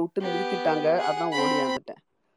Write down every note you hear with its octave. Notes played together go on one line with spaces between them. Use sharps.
B3 G4
G#4 F#5
C4 B5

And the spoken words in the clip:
விட்டு நிறுத்திட்டாங்க. அதான் ஓடியாந்துட்டேன்